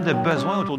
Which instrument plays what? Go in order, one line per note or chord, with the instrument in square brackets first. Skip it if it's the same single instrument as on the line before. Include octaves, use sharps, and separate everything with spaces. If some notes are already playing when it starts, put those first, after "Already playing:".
Already playing: [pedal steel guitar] F#3
[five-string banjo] D#3
[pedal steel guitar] G3 [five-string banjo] C#4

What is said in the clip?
de besoins autour